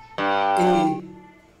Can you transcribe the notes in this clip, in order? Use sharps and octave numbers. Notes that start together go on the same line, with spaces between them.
G2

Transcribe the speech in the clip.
Et